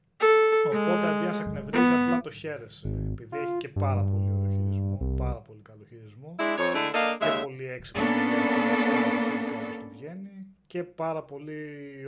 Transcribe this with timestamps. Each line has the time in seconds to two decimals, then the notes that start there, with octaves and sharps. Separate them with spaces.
0.21 A4
0.72 G#3
1.73 B3
2.85 G#1
3.32 F4
3.76 G2
5.01 C2
6.39 G#3 D4 E4
6.58 F2 C#5
6.74 D3 G#3 A3 D4 E4
6.94 A#3 D4 A4 D#5 F5
7.21 D#2 C#3 G#3 E5
7.95 A#3 B3 C#4 D4 A4